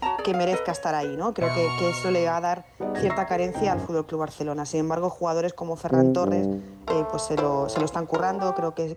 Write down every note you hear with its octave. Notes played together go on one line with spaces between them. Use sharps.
F#4 C#5 A5 A#5
G#4 D5
F5
A4 B4 D#5 A#5
C#5
B4
B2 D#5 E5 A#5 C6 C#6 F6 C#7
G3 B3 D#4 G#4 D5 D#5
F1 D3 F#4 G#6 A#6
E5 A#5 C#6 E6 A#6 C7
A4
C#2 G#2 D#4 G5
G#1 F#2 G#5
C3
G2
A3 A#4 C5
A2 E4 C5 D5
E3 F4
F#2 A#4
G4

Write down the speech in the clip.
que merezca estar ahí, ¿no? Creo que, que eso le va a dar cierta carencia al Fútbol Club Barcelona. Sin embargo, jugadores como Ferran Torres, eh, pues se lo, se lo están currando. Creo que